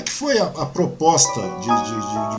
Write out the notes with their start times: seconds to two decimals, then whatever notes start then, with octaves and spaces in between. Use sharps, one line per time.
1.06 G5
1.25 C#5 D5 B5
1.43 F#4
1.69 D#4 F#4 G#5 D#6
2.16 A3